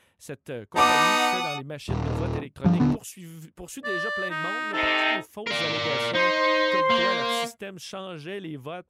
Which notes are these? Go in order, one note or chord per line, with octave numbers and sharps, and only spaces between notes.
B3 D#4 F#5 A5 B5 D6 D#6
D#1
G2 F3
D#1 D3 B3
D5
D#4
C3 D#4 A4
A#4 D5
D#4 C5 C6
A#3